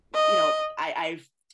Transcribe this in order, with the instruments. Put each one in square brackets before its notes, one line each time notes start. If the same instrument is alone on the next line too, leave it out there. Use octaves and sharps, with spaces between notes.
[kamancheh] D#5